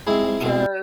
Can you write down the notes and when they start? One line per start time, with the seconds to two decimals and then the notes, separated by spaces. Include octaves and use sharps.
0.07 G#2 G#3 C4 E4 G#4
0.41 B2 G#3 C4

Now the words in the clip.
Donc